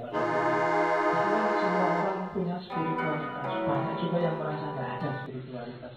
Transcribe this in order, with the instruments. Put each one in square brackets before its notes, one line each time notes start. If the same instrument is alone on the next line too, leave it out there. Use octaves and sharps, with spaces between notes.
[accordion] E3 D#4 F4 G#4
[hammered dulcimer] G3 B3
G2 D#5 F5 F#5
E3 F#3 A3 A#4
G3
G3 B4
D4